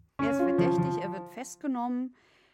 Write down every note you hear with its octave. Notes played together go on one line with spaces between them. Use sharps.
C#4
F4
F3
F3